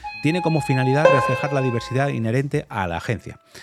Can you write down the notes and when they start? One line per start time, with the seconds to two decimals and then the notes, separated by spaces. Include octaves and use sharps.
0.04 G#5
1.05 C5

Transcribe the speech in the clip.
Tiene como finalidad reflejar la diversidad inherente a la agencia.